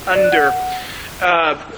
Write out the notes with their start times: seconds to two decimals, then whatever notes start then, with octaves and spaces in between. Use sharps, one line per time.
0.15 D5
0.24 F#6
0.32 F#5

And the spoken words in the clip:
under uh,